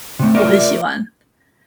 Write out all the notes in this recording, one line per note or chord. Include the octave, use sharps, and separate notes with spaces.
C3 A3
F4 A#4 D5 E5